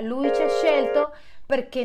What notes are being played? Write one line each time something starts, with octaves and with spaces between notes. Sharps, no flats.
G#4 A#4 C5 D5 F5